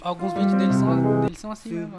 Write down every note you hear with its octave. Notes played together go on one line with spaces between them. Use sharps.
F4
G3
C4
C3
E3
G#3